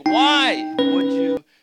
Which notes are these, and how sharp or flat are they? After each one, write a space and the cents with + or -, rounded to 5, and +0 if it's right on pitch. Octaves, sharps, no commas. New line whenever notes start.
D#4 +0 G5 +0
C#4 +0 B4 +0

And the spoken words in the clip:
Why would you